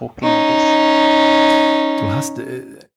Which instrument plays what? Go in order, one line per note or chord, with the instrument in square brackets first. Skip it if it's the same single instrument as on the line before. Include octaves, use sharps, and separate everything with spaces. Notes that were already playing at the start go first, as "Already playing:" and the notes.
[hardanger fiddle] C#4 D#4